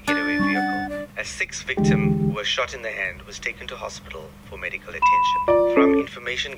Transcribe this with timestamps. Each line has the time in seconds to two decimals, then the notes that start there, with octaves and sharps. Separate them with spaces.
0.07 D4 A6
0.39 G3 C4 C#4 C#6
0.54 F#5
0.89 D5
1.77 D2 D3 E3 G#3 G4
5.02 B5 E7
5.48 F4 D5
5.77 C#4 A4